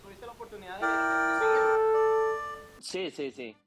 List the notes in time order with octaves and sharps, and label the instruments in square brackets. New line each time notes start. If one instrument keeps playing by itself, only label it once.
[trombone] E4 [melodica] A#4 D5 G5
[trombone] A4
[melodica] D5